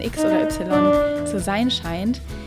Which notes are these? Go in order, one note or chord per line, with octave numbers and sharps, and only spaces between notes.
D#4
D4